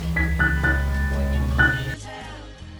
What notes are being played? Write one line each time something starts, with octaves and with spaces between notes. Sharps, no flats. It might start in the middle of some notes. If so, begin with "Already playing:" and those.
Already playing: C#2 E3
C#2 G#6 B6
C#3 F#6 A6
C#2 F#6 A6
G#3
C#2
B2
C#3 F#6 A6